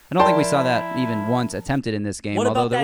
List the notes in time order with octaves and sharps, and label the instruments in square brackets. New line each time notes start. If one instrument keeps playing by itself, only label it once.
[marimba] F3 D5 [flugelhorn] E4 [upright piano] A#4 A5 [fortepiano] G5 C6